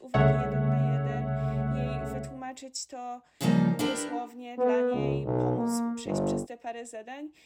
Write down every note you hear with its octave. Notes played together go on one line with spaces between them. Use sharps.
C2 C#3 A3 C#5 E5 F#5
C#3 E3 F3 G3 A#3 D#4
D4 E4 G4 A#4 B4
B3
C#2
B1
A#3
G1